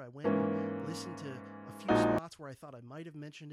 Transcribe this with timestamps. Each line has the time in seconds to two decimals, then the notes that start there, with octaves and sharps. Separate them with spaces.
0.24 G#2 E3 A#3 C#4
1.89 A#1 A#2 G#3 D#4 F#4